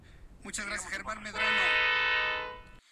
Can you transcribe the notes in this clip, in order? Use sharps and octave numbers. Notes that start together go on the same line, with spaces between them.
G#3 D#4 A4 B4